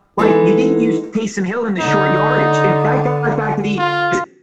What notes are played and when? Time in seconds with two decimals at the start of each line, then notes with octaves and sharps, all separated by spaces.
0.19 E3 G#3 B3 D#4 E4 A4
1.80 D3 D#4
3.78 F4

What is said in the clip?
like you didn't use Taysom Hill in the short yardage. In fact, I got back to the